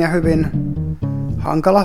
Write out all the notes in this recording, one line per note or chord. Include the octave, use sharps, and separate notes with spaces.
C2 F2 G3
D2 C#3 F#3 D4
E2 D#3
G#2 C#3
D#2 A2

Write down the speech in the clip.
ja hyvin hankala